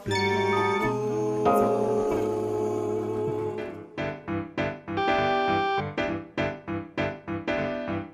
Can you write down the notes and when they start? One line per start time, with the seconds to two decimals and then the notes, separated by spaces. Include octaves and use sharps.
0.11 A1 A3 F#4 A#5 A6 C#7
0.53 A5 D#6
1.45 G#3 A#3 C4 C#5 F5 D#6
4.97 G4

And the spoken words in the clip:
cero.